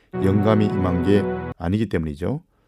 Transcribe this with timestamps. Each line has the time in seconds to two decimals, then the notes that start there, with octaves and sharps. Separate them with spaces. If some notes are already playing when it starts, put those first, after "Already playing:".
0.13 E2 B2 F#3 F#4
0.69 B4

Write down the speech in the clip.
영감이 임한 게 아니기 때문이죠.